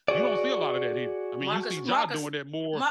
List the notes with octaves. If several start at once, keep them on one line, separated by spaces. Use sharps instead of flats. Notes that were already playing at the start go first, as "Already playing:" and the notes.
F#4 G#4 D5